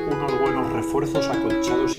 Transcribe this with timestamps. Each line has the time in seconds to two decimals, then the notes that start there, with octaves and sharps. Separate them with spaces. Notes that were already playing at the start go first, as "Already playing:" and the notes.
Already playing: E3 F#4 G#4
0.11 B4
0.28 G#4
0.46 E4
1.15 C#4
1.33 E4
1.50 E4
1.67 F#4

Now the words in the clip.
unos buenos refuerzos acolchados